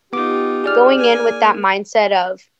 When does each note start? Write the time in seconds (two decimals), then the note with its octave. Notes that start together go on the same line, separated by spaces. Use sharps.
0.13 B3 D#4 F4 G4 D6
0.64 G#4 D5 F6
0.97 A#3 G#5